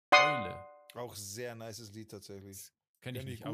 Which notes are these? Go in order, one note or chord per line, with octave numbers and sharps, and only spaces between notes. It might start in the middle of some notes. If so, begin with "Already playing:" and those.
D5 F#5 C6 D#6